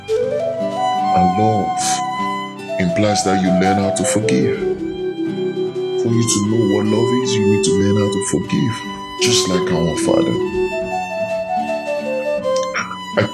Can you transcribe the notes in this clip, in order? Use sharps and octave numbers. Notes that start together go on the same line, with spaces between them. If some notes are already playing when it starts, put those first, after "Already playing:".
A4
B4
C5
D5
E5
E5
F#5
E5
E5
F#5
F#5
E5
F#5
E5
C5
A4
G4
F#4
E4
F#4
E4
F#4
F#4
F#4
E4
F#4
E4
F#4
G4
F#4
G4
F#4
E4
F#4
F#4
E5
F#5
E5
E5
F#5
E5
D5
C5
D5
C5